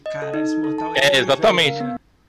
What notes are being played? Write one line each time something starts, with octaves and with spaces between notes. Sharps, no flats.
D#5
A4
D#4
A4
A5
G#5
G4
A#4
F5
B3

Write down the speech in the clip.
Caralho, esse Mortal é. É, exatamente. Velho, né?